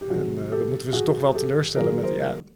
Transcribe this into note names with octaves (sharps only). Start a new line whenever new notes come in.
G4
C3 D#3 F#3 F#4 G#4
G4 A4
F#4 G#4
G4 A4
D#3 F#3 A#3 G#4 A#4
A#4 C5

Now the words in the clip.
En dan moeten we ze toch wel teleurstellen met ja,